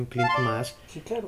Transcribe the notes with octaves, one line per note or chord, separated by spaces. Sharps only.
F5
A5
C6
D5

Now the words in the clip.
un cliente más Sí, claro.